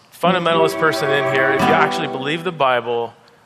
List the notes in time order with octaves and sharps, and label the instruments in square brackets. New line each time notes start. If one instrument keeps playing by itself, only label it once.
[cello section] F3
E4 G4 C#5
[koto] G3 B3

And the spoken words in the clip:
fundamentalist person in here if you actually believe the Bible.